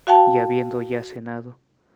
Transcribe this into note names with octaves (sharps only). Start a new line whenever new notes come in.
F#4 F5 G5 A5